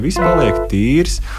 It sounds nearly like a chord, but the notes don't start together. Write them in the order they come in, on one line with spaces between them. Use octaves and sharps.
F4 B4 E5 A4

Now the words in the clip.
viss paliek tīrs.